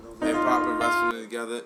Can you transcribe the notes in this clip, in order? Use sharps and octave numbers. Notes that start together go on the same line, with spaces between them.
D#4
F4
D#4
F4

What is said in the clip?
Those guys Hip are hop and wrestling together.